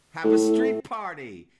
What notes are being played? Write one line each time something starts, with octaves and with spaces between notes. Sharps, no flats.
A2